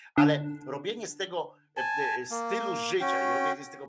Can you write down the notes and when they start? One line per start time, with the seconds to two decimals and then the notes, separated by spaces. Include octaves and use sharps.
0.18 D3
1.77 G#5 A5
2.31 A#3
3.01 C#4 F#4 G5